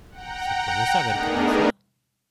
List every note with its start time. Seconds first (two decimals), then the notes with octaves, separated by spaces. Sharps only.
0.11 F#5 G5 A#5
1.08 A3 B3 D4 D#4 G#4 A#4